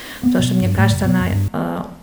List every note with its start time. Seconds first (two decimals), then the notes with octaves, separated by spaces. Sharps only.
0.23 B3
0.39 B2
0.61 G2
0.76 A2
0.90 F#1
1.04 B2
1.20 F#2
1.32 G2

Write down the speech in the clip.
потому что мне кажется, она э,